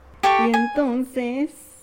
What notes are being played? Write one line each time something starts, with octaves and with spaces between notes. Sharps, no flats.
G4 A4 G5 C#6
G#5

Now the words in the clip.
Y entonces,